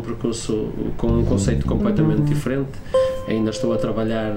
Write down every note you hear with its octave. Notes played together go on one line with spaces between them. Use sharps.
G1
G2
C#2
B1
G#3
D#3
D3
C5